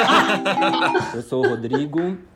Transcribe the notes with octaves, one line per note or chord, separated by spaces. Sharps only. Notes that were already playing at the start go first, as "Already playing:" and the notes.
Already playing: G5
C4 E4 G4
C4 E4 G4 G#5
A5
A#5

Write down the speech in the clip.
Eu sou o Rodrigo.